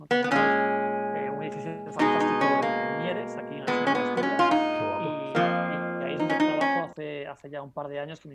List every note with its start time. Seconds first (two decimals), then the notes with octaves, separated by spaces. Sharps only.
0.11 B3
0.24 B3
0.31 A#2 G#3 C#4
1.99 B2 G#3 D#4
2.20 D#4
2.41 C#4
2.62 A#3
3.67 A#2 G#3 B3
3.87 C#4
3.95 B3
4.17 B3
4.23 C#4
4.39 F4
4.51 D#4
5.35 F2 F3 A#3
6.19 D#4
6.30 C#4
6.40 D#4
6.61 C#4